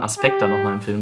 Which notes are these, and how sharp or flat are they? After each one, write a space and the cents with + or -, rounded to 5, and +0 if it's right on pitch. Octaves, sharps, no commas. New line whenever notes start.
G4 +0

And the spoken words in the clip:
Aspekt da nochmal im Film